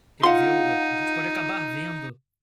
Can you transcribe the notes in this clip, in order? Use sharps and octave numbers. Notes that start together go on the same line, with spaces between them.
D#4 F4 F5 F#5 C6